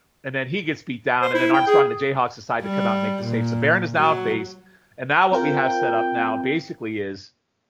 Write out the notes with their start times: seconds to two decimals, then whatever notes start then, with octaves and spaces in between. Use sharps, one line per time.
1.22 C5
1.34 E4
1.54 G5
1.67 G#4
2.62 G3
3.22 A#2
3.97 F#3
5.32 C4 F4 A#4 G5